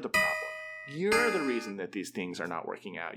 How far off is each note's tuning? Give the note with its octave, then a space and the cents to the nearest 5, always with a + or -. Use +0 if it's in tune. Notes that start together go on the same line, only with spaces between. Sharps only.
D#5 +15 B5 +0 D#6 -30
D4 +35 G#4 +0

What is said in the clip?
the problem. You're the reason that these things are not working out.